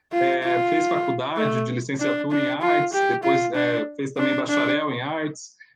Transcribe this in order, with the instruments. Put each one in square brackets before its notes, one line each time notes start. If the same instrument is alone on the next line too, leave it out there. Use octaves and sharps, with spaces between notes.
[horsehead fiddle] F4
F4
A3
D4
D4
F4
G4
F4
D4
D4
D4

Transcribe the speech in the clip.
é, fez faculdade de licenciatura em artes, depois é, fez também bacharel em artes.